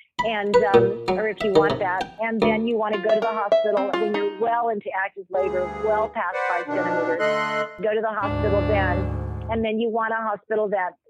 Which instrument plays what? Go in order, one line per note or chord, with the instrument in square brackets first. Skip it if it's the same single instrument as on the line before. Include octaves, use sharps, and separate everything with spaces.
[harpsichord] B5
B4
A#2
F#3
E5
D#3
C3
G5
D2
[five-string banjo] F4
E5
A#4
E5
C4
F4
D#4
[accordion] D2 G2 G#4
B4 C5 D5 F#5
B2 D#3 D4
D3 A3 A4 D#5 C6 F#6
[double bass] D2 G#2 [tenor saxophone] D4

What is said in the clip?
And, um, or if you want that. And then you want to go to the hospital when you're well into active labor, well past five centimeters. Go to the hospital then and then you want a hospital that